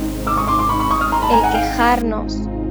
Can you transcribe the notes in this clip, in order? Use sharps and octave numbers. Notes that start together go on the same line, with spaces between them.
D6 E6
C#6 D#6
C6 D6
C6 D6
B5 C#6
B5 C#6
C#6 D#6
D#6 F6
A#5 C6
A5 B5
G#5 A#5
F#5 G#5
F5 G5